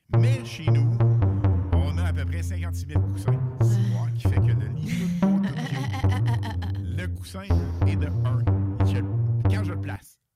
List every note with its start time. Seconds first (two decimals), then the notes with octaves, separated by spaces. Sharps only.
0.13 A#2
0.67 A#2
1.00 A#2
1.22 G2
1.44 G2
1.53 F2
1.72 F2
2.95 G2
3.28 C3
3.60 A#2
4.25 G2
4.37 G2
4.42 A#2
4.57 C3
4.74 D#3
4.90 F3
5.22 G3
5.48 C3
5.55 D#3
5.71 C3
5.87 G2
6.04 G2
6.20 A#2
6.36 G2
6.52 F2
6.68 G2
6.85 F2
6.93 G2
7.03 F2
7.50 F2
7.81 G2
7.98 F2
8.15 A#2
8.47 G2
8.80 G2
9.12 A#2
9.45 G2